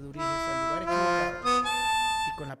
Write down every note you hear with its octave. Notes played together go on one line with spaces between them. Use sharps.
E4
F3 F4
B3 D#6
A5